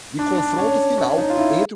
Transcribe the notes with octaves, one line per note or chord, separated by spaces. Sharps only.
D4
D4
C#4
C#4
D#4
F4
E4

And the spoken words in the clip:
e confronto final entre